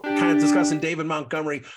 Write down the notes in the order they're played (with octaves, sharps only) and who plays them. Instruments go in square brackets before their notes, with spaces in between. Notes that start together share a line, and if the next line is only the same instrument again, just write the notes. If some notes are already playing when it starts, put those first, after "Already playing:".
[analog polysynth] D4 G4